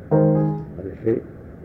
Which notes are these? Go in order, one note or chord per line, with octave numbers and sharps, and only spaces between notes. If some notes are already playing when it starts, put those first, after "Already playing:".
D#3 G#3 A#4 C5
G#4